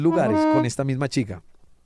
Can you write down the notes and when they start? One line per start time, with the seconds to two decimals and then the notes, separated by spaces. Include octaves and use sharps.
0.10 E4
0.17 F#3
0.24 A3
0.31 D#4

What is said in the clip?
lugares, con esta misma chica.